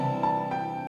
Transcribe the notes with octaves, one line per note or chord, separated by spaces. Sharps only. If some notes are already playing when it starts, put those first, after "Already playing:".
Already playing: C2 C3 E3 G3 A5
A5
G5